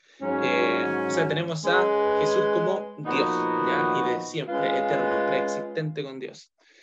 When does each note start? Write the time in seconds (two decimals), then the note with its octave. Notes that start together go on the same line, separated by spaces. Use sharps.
0.22 G#2 F#3 C#4
1.63 G#3 C#4 G#4 B4
3.06 A#2 F3 B3 D#4 F#4
4.49 G#3 C#4 F4 B4